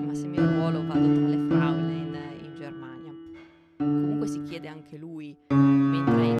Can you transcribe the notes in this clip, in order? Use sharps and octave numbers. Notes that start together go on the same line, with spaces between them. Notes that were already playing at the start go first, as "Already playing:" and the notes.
Already playing: D3
E3
D3
E3
D3
C#3
A#2